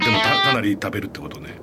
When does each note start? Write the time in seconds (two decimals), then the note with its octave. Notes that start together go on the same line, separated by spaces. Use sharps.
0.02 D#4
0.14 A3
0.25 G4